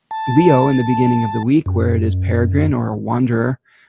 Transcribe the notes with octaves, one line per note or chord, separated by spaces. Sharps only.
A5
F#2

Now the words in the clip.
Leo in the beginning of the week, where it is peregrine or a wanderer